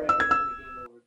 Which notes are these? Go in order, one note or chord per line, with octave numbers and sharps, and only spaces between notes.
E6
G#6
E6